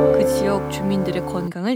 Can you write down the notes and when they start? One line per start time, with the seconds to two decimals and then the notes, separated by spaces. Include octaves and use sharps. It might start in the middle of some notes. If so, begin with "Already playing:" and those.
Already playing: D2 D3 C4 A4 D5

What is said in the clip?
그 지역 주민들의 건강을